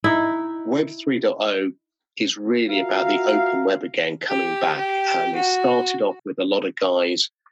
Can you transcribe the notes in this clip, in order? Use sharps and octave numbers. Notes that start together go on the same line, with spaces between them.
D#4 E4
F4 F#4 A#4 E5 F5
G4
G4
F#4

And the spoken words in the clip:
Web 3.0 is really about the open web again coming back. Um, it started off with a lot of guys